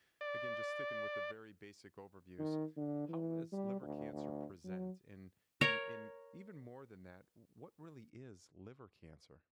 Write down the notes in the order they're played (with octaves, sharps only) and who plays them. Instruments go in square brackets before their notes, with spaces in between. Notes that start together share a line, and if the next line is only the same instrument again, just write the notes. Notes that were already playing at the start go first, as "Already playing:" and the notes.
[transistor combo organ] D5
[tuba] D#3
D3
E3
G3
D2
D2
F#3
[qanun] A#4 C#5 A#5